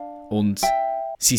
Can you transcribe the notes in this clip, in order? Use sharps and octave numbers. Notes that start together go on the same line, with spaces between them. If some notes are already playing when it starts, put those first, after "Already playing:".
Already playing: D4 F5 A5
E5 G5